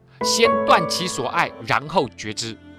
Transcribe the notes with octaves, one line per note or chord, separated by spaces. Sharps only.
A3 B4 B5
C#5 C#6
A3
D5 D6